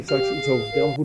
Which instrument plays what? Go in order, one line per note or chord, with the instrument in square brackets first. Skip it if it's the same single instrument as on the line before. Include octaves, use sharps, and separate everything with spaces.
[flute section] G4 [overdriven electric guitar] F5
[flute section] G4
G#4
A#4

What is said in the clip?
straks iets over vertellen. Hoe